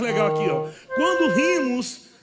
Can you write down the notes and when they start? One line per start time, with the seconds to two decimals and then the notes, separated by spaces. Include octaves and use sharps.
0.05 D#3
0.89 C5